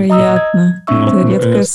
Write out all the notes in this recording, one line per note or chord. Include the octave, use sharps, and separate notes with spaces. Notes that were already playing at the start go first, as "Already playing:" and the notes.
D#5 A#5 D#6 E6
G#6
C4 D4 E5 C#6 E6
C5
B4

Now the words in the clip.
Вероятно. Ну, Это редкое наконец-то.